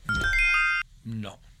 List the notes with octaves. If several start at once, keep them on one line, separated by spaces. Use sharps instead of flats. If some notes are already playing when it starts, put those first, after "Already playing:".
F6
G6
C7
D#7
D#6